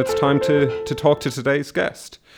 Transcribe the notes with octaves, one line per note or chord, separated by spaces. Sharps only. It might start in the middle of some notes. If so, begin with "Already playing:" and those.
Already playing: C5
A4
A4
C5
A4